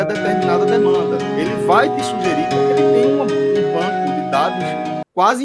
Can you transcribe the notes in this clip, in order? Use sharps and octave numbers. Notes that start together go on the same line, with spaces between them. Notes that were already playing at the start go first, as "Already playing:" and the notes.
Already playing: D#3 D#4
F#3 F#5
C#3
B3 F#5
C#3
G#3 D#5
B2
B3
B2
F#3 D#5
C#3
D#4
C#3
D#4 D#5
F#3
F#3 F#5
D#4
B3 G#5
D#3
D#4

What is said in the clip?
a determinada demanda. Ele vai te sugerir, porque ele tem um, banco de dados quase